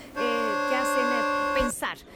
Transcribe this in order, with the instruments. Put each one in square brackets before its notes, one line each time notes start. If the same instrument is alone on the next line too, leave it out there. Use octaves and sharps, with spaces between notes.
[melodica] D4 C5 C#5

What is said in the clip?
que hacen pensar,